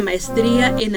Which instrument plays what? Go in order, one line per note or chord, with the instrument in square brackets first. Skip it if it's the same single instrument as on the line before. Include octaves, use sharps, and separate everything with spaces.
[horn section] A#2 G3 C4